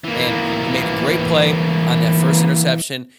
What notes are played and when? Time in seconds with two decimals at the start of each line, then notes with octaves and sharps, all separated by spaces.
0.04 E3 A#3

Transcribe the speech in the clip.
And he made a great play on that first interception.